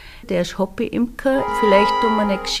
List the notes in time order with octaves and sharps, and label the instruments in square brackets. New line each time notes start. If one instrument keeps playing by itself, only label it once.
[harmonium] C4 G#4 A#4 [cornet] B5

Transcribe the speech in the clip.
Der ist Hobbyimker. Vielleicht tun wir nächstes